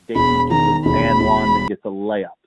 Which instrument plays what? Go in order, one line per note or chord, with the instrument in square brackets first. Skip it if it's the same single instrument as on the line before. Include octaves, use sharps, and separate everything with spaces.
[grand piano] E1 [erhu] B5
[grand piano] D#3 [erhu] A#5
[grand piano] E1 [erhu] B5
[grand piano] E1